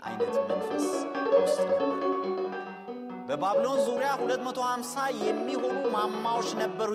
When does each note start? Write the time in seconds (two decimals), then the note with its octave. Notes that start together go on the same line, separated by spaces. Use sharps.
0.06 F#3 G4
0.20 B4
0.28 A3
0.35 C#5
0.50 F#3 D5
0.61 A4
0.71 D4 G4
0.82 F#4
0.93 C#4 E4
1.03 F#4
1.14 C#4 G4
1.25 A4
1.32 C#5
1.36 F#3 B4
1.47 D5
1.58 F#3 C#5
1.69 C#5
1.80 C#4 A4
1.90 F#4
2.01 C#4 F#4
2.12 F#4
2.23 G3 F#4
2.37 F#4
2.44 G3
2.52 G4
2.67 F#3
2.88 B3
3.09 F#3
3.32 D4
3.53 E3 C#5
3.75 A3 C#5
3.86 B4
3.97 E3 A4
4.07 G4
4.19 D4 F#4
4.29 F#4
4.40 E3
4.62 B3
4.83 E3
5.05 D4
5.21 F#4
5.27 D4 E4
5.37 F#4
5.48 D4 F#4
5.59 F#4
5.70 G3 G4
5.84 B4
5.92 G3
5.99 F#4
6.13 E3 A4
6.24 A4
6.35 G3 F#4
6.46 E4
6.57 E3 F#4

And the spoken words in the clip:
አይነት መንፈስ ውስጥ ነበረ። በባብሎን ዙሪያ 250 የሚሆኑ ማማዎች ነበሩ